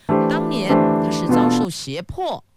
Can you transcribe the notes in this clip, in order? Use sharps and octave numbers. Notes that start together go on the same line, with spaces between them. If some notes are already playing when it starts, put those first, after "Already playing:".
E3 A3 D4 G4 C5
E3 A3 D4 G4 C5
B2 B3 D4 F4 A4